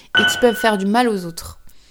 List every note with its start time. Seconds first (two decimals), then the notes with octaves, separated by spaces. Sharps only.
0.15 F#6 F#7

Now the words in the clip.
et qui peuvent faire du mal aux autres.